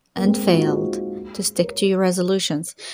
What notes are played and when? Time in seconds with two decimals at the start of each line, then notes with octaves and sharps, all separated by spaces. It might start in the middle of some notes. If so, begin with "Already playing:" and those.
0.17 A#3
0.22 G#3 C4
0.38 A#3
0.46 F4
0.53 D#4 F#4
0.67 G#4 C5
1.58 A#4 C#5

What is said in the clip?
and failed to stick to your resolutions